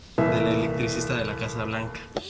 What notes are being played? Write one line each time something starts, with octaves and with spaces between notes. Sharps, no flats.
D#1 C2 E3 A#3 E5